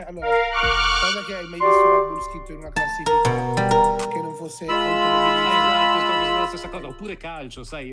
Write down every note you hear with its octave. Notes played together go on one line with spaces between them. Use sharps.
A#4 F5
C#6 D6 F6 F#6
F#4 G4 D5 C6
A5
A#4
B2
G3
A#4
G#3 F4 B5 E6